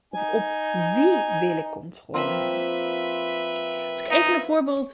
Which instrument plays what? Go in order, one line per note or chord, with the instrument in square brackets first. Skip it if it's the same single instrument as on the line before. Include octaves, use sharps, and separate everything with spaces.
[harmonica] D#4 G#5
[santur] F3 A#3 C4 [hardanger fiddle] B4 E5
[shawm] D#4